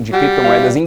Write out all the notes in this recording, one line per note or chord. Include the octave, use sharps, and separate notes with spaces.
G3 F#4 G5
E4 C5 F5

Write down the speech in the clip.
de criptomoedas em